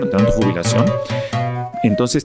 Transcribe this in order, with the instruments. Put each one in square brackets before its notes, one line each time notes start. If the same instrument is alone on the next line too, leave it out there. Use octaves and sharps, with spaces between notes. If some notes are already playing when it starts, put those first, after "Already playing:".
Already playing: [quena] B4
[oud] A#2
B2
A#2
B2
A#2
[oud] B2 [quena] C#5
[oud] B2 [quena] C#5
[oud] B2 [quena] F5
[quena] F#5
F5
D#5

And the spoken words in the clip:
te dan tu jubilación. Entonces